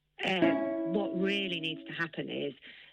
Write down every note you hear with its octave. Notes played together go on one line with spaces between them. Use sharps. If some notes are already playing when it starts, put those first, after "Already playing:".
C#4 E4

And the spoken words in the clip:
uh, what really needs to happen is